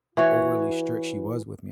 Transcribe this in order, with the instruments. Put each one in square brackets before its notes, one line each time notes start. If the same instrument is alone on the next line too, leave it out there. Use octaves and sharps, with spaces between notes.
[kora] E3 F#4 C#5